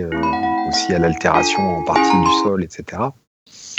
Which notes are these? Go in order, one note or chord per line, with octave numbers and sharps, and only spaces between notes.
A3 C4 E4
B5
F#5
F#5
G5
B3 E4 A4 F#5
D4 F4 A4 G#5
G#5
C#4 E4 G#4 G#5
A#5
C6